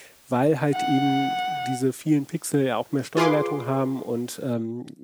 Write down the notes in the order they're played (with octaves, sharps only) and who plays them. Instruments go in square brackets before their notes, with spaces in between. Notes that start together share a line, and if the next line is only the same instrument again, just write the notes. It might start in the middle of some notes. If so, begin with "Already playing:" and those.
[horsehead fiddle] F#5
[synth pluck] F4 G#4 B4 C6 D6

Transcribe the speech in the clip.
weil halt eben diese vielen Pixel ja auch mehr Steuerleitung haben und ähm,